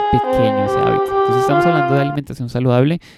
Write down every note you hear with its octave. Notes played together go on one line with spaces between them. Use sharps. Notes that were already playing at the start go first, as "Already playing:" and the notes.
Already playing: G#4
C4
G4
G4
F4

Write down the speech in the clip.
pequeño ese hábito. Entonces, estamos hablando de alimentación saludable,